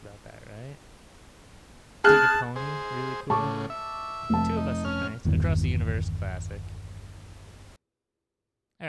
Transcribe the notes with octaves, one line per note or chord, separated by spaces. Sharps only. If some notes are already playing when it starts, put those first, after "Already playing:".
G#4 A5 F6 F#6
G#4 C5
A2 C#3 A5 C#6 D6
E5
F1 A5
D#4
C#4 F6
G1 E2 D#3